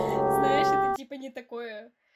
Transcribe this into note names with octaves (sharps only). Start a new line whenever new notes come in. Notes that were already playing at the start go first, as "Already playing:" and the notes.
Already playing: C#2 C#3 F#3 A3
G4